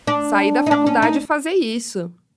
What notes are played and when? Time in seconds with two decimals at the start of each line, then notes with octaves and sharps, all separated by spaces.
0.07 D4
0.66 D#4
0.71 D4
0.86 C#4
1.02 D#4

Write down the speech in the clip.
sair da faculdade e fazer isso?